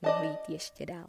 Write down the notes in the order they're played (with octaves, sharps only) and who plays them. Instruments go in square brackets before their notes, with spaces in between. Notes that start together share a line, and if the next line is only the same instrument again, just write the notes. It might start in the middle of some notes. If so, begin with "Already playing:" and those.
[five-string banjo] D5 D#5 A5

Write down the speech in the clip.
mohl jít ještě dál.